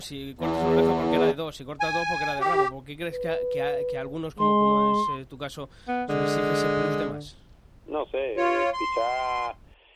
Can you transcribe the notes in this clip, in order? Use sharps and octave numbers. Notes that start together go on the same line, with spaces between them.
E2
G#5
G4
B4
G#3 C6
B3
D3 G#3
F4 C#5
C6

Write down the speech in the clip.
Si cortas una oreja porque era de dos, si cortas dos porque era de rabo, ¿por qué crees que, a- que, a- que algunos, como, como es eh, tu caso, se os exige ese plus de más? No sé, quizá